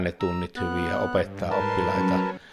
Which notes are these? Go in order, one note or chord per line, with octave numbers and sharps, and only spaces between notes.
A#5 E6
B3 F#6
G2
G#2 G3 A#4 B4 A5 C6
F#3 C#4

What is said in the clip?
ne tunnit hyvin ja opettaa oppilaita,